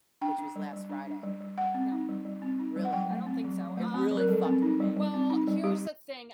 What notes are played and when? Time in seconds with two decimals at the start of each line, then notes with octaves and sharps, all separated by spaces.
0.21 D4 G5
0.39 D4
0.56 G3
0.73 G3
0.89 D4
1.07 D4
1.23 G3
1.41 G3
1.58 G3 F#5
1.74 C4
1.92 D#4
2.08 G3
2.25 G3
2.42 C4
2.60 D#4
2.76 G3
2.85 F#5
2.93 F#3 G5
3.10 A3
3.26 C4
3.44 F#3
3.61 F#3
3.77 A3
3.94 C4
4.11 F#3
4.17 A#4
4.28 G3 A4
4.45 C4
4.62 D#4
4.80 G3
4.96 G3
5.14 C4
5.30 D#4
5.47 G3
5.64 G3 G4